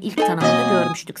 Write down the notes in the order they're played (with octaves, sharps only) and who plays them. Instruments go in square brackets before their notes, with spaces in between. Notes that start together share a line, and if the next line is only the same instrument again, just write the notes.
[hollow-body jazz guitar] D#4 A4 G#5
[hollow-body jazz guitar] B2 [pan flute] A#3 [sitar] C4 D#5 [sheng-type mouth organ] G#5 D#6